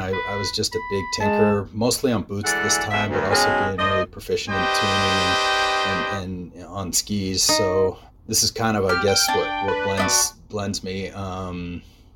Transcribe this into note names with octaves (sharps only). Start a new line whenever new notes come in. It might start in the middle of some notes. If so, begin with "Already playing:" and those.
B4
B5
G#3 A5
D2 E3 G#3 A4 D5 F#5
F#2 B2 G#3 A3 E5
D2
G#2 B2 D#3 F#3 G#3 C#4
A3 C5 D5 D#5
D4 G4 B4 C5 D#5 G5
D#4
G4 F6
G5
D4
B4
D4 D#4 F#4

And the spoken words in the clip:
I, I was just a big tinker, mostly on boots this time, but also being really proficient in tuning and and and on skis. So this is kind of, I guess, what what blends blends me um,